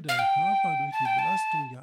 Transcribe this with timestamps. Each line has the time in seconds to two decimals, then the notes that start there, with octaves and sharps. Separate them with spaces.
0.09 F5
0.19 G5
0.92 A5
1.05 G5
1.19 A5